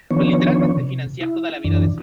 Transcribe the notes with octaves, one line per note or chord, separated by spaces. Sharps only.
D#3 F3 B3 C#4 D4 C#5
C3
E4
F#2 E3 D4